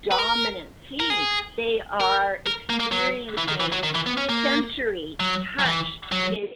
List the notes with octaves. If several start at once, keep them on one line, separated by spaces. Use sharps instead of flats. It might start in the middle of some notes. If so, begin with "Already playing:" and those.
B4
A#4
A#4
G#4
A#4
A#4
A#3
A#3
F#3
E3
D#3
E3
F#3
D#3
E3
B3
C#4
A#3
F#3
F#3
E3
F#3